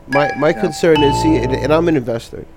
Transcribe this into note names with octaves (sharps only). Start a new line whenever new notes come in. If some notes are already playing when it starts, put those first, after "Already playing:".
G5 G#6
A#1 A5 F#7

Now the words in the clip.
My my concern is see, and, and I'm an investor.